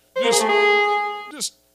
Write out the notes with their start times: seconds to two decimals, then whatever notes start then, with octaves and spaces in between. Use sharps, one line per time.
0.16 C5
0.24 A#3
0.32 G#4
0.41 A3
0.49 G#4